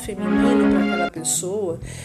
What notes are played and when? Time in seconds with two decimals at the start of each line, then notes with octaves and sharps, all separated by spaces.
0.15 G#3 C#4
0.71 F5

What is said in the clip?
Feminino para aquela pessoa